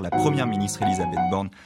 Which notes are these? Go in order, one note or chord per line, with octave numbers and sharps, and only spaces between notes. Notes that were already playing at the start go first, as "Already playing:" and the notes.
G#2 D#3 F#3 F#5
F#5
G#5
F#5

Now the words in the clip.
La première ministre Elisabeth Borne